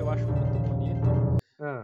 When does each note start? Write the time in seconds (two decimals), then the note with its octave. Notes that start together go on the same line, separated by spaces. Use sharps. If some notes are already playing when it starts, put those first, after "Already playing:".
Already playing: F1 A#1 D#2 D3 G3
0.28 F1 D#2 C#3
1.02 F1 E2 B2 F#3